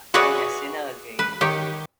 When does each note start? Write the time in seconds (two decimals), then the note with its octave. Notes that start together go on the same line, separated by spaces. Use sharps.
0.14 F#4 G#4 B4 C#5 D5 E5
1.19 B4
1.41 D#3 G4 C#5